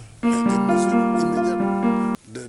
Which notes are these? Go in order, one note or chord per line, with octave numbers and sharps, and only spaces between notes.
A#3
G3
F4
A#3
F4
F4
G3
A#3